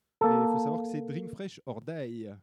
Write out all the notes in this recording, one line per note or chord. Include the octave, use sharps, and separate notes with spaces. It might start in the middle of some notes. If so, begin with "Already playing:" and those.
A#3 A4